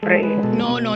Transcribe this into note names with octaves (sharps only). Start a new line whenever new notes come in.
G#3 A4
G#3 B4
B2 A4
B2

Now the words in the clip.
Pre- No, no,